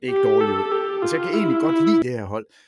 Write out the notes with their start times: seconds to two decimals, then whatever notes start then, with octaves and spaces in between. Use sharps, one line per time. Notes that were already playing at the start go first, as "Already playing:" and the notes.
0.10 G4
0.41 A4
0.72 G4
1.02 F4
1.33 E4
1.65 E4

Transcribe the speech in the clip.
ikke dårlig ud. Altså, jeg kan egentlig godt lide det her hold